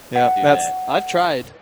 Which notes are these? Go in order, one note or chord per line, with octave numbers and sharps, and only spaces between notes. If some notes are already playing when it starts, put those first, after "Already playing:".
F#5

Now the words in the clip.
Yeah, do that's that. I've tried.